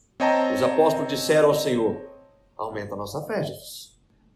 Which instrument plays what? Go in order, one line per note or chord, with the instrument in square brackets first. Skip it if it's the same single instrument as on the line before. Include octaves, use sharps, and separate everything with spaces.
[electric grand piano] C4 C#5 D#5 G5 A5 A#5